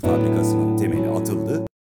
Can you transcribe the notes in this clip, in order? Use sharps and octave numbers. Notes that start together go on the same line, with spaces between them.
A2 F#3 B3 D4 E4
A2 F#3 C#4